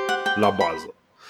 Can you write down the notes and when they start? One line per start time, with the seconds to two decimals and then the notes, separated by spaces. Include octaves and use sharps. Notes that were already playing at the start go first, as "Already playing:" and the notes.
Already playing: G4 C5
0.09 F#5
0.26 G5
0.43 C6
0.61 B5